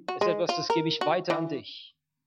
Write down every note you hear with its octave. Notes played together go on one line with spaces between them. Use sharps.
F#4
G#3
F4
A#4
F#4
E3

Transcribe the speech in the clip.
Es ist etwas, das gebe ich weiter an dich.